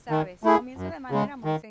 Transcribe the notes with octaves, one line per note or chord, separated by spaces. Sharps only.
D#3
A3 E4 G#4
F#2
C#3 G#3
D#3